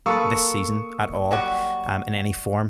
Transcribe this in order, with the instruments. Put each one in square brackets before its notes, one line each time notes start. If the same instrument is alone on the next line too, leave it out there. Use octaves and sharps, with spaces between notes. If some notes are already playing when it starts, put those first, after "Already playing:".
[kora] A#3 A4 B4 [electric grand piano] C#6 D#6 E6
[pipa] F#3 G3 F#4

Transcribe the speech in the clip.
this season at all, um, in any form?